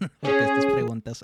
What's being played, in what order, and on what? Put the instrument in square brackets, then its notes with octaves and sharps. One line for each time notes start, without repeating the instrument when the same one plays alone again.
[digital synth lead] C#4 [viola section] G#4